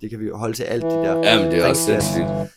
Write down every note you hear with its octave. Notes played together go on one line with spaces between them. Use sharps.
E3
G1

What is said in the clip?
Det kan vi jo holde til alt de der, Ja, men det er også sindssygt.